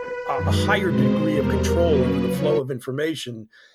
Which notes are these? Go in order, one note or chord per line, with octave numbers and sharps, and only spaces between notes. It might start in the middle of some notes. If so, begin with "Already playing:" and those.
Already playing: B4
F#2 D#3 G#3
B2 G#3 C4 C5
E2 B2 G3 A#4
C#3 F#3 A#3 B4
C#3 F3 C#5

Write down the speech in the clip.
a, a higher degree of control over the flow of information